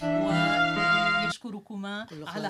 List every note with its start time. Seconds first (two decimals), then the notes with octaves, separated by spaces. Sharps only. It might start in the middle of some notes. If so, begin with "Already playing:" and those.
Already playing: E3 D4 E5
0.31 E3 F5
0.76 G#3 F5